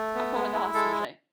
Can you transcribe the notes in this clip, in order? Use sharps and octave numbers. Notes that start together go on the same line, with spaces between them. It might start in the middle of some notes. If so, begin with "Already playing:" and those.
Already playing: A3
B3
G#3
E4
G#3 A4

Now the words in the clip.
A povedala som, že